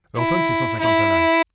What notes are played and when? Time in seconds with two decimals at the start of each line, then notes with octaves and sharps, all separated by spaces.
0.17 E4
0.80 E4